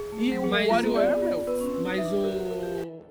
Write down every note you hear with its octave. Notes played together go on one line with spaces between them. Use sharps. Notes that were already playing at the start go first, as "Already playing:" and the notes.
Already playing: G#4
A3
G#4
F#3
G#4
G#3
A#3 F4
B3
C4
D5
B3
F4
B3 B4
C#4
C4
B4
D#4
E5
D4
G4
F#4 A#4
A#4
G4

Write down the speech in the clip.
E o Mas WarioWare, o- meu, Mas o.